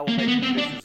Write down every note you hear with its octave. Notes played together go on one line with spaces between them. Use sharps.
A#3
A#3
B3
C4
D4